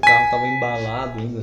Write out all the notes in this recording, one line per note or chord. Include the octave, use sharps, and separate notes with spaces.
G#5 B6